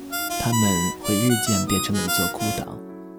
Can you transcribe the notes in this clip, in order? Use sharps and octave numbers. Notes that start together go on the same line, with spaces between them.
F5
F4
B5
D5
F#5
E5
D#6
G#3
F5
F4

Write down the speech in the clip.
他们会日渐变成一座孤岛。